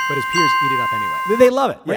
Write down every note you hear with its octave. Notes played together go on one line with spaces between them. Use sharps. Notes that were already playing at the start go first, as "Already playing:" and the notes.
Already playing: C6 G6 C7 F7
C6 G6 C7 F7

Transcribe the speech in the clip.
But his peers eat it up anyway. They, they love it, right?